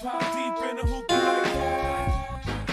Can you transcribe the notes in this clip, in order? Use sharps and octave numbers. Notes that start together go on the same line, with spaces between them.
E4
A#4
G#3 C4 F4 F#4 F5
C#5 G5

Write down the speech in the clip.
Five deep in a hoopty like that.